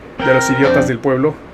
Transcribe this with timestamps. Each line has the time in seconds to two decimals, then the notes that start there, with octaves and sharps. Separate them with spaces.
0.20 C4 A#4 G5
0.64 F2 D4 C5 D5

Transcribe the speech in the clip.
de los idiotas del pueblo,